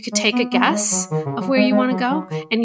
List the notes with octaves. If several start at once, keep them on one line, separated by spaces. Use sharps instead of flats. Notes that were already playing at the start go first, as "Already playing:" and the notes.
G#3
B3
B3
F#3
G#3
F#3
D#3
C#3
F#3
G#3
G#3
F#3
F#3
D#3